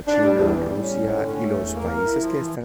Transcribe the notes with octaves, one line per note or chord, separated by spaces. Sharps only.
D4
G3
E2
G3
A2
C#4
A2
D3
C#4
A3
E2
A#3
A#4
E4
F3
E3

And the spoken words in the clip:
China, Rusia y los países que están